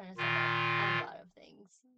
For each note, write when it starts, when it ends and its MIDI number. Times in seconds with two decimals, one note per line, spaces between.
0.17 0.99 46
0.17 0.99 51
0.17 0.99 65